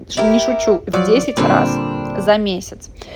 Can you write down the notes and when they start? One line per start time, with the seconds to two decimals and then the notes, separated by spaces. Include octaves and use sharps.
0.17 E4 G4 A#4
0.93 F3 F#3 D5
1.37 A#2 D3 G3 C4 D4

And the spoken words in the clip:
не шучу, в 10 раз за месяц.